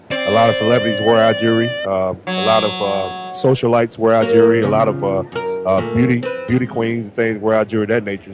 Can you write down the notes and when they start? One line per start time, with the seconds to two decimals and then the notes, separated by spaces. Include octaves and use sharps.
0.11 C4 D5
2.27 F#3
4.21 F#3 A#3 A#4
4.62 E2 C#3 F3
5.32 F#2 A#4
5.78 A#2 A3 A#3
6.23 C4 B4
6.48 G#3